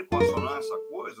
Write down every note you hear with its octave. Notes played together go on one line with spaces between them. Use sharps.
F4
A#4
C#5
A4